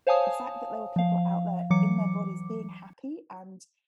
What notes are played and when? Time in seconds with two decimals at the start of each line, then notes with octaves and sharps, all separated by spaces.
0.07 C5 C#5 F5 G#5 A5 D#6
0.96 F3 F5
1.70 E3 F#3 D6 C#7